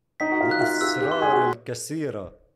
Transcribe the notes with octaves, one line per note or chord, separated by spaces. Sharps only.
D#4 B6
F#4
F4
F#6
F4
G4 E6
G4
C6
G#4
F#4